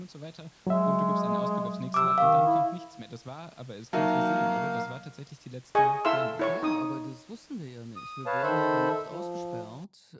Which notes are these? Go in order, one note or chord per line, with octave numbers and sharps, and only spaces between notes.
F#3 G#3 E5
C3 D6 E6
D#3 F5
E4
F#3 A#3 D#4 F#4 A#4 E5 F5 A5
G#4 D#5 G#5 C#6
E4 A4 E5 F5 C6 E6
E4 C#5 C#6
D#4 D#6
D#6
B4 C#5 F5 A5
D#3 A4 C5 E5 B5
F3